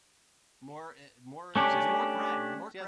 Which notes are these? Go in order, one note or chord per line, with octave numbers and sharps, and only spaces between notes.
A3 C#4 D4 G4